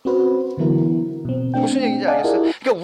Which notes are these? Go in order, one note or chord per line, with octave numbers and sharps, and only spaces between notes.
C4 C#4 F#4 B4 C5
D3 E3 F#3 B3 E4 A#4
B2 C4
A3 C4 D4 G5
D5 D#5 F5 F#5 G#5 A5
E4 F4 G4 G#4 A#4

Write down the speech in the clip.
무슨 얘기인지 알겠어요? 그러니까